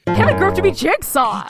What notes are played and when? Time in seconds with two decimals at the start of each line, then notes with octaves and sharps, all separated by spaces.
0.07 F3
0.15 G#2
0.23 G2
0.31 F#2